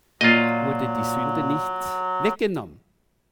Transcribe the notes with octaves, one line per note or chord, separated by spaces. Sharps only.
A#2 F#3 F4 D#5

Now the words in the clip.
wurde die Sünde nicht weggenommen,